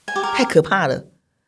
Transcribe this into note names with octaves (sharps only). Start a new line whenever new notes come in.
G#5
G4
A#4